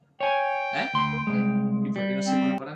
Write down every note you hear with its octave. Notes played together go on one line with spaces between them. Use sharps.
C#5 G5 G#5
D2 C6
C2 G#3
G3
C4